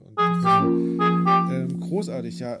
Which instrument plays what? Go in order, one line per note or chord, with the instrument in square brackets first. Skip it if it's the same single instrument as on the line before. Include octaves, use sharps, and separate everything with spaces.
[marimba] F3 [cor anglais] G#4
[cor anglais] G4
[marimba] A#3 C#4 F4 A#4
[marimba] F3 [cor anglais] G#4
[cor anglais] G4